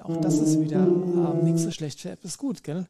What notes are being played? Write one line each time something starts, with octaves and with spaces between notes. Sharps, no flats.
E3
D#3
D3
D#3
F#3
F3
F3
E3